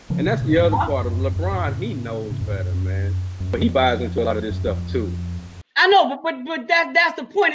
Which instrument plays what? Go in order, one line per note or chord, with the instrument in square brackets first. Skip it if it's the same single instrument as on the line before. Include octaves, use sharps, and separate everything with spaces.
[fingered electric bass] C#3 F3
B2 D3
A2 C#3
A2
F2 G#2
F2
F#2
F#2
F#2
F#2
F#2 A2
A2 C#3
A2 C#3
F2 G#2
F#2
F#2
F2
F#2
F2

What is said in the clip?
and that's the other part of LeBron. He knows better, man, but he buys into a lot of this stuff too. I know, but but but that that's the point.